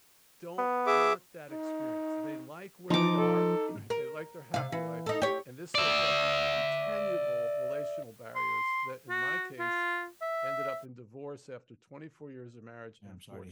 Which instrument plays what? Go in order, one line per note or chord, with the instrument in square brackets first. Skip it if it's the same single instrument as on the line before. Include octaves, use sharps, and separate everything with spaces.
[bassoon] B3
[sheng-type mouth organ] G#4 E5 D6
[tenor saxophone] D#4
[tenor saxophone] E3 [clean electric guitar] F3 [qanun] D#4 D6
[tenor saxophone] A4
[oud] A#4
C3 F5
E3
D#4 A4
G4 C#5
[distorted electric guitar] D5 E5
[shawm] C6
F#4
F4
E5